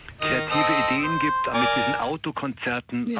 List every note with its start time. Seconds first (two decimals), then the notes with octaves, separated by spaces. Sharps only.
0.21 D#3 D#5
0.50 C4 A4 D#5
1.03 C5
1.54 A#4 D5 G#5